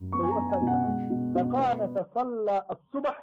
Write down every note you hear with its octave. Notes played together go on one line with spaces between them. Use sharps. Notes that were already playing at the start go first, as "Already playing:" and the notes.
Already playing: F#2
B3 C#6
G#5
A#5
B3
G#5
B2
F#5
G#3
B2
B2
B3